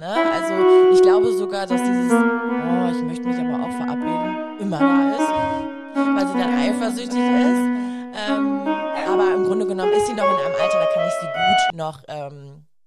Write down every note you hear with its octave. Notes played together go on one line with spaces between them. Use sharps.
E4
F#4
B3
A#3
B3
B3
B3
D#4
C#4
D#4
C#4
B3
B3
C#4
D#4
F#4
G#4
C#5
D#5
E5
F#5